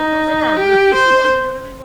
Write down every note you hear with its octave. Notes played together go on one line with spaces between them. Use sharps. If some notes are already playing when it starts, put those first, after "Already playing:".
Already playing: D#4
G4
C5